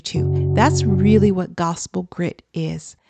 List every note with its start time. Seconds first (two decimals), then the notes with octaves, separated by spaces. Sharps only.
0.16 F#2 C#3 F#4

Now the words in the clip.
to. That's really what gospel grit is.